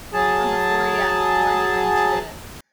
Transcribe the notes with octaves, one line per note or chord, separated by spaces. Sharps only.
F#3 G#4 A5